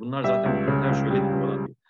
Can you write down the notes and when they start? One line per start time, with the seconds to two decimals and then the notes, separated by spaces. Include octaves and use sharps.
0.24 G3 E5
0.46 C#2
0.67 C#3
0.89 C#2
1.10 G3
1.33 C#2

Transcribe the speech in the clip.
Bunlar zaten bu Türkler şöyledir falan diyor.